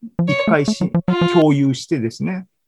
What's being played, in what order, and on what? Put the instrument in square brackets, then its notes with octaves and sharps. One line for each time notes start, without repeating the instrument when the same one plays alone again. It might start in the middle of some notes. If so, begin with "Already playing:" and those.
[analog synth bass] F3
[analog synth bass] F#3 [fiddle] C#5
[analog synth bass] A3
A3
F#3
F3
[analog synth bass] F#3 [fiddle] F4
[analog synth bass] F3